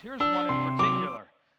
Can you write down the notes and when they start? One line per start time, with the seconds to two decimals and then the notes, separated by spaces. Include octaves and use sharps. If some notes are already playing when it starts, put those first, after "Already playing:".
0.20 D4 E6
0.49 C3 C6
0.79 F#3 D6